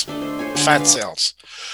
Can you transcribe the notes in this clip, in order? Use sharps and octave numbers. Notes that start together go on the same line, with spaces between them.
A3 D4 A4 D#5
C5
C5 C#5 G#5
D3 G#3 D#5 G#5
B4 D5 F5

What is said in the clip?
fat cells.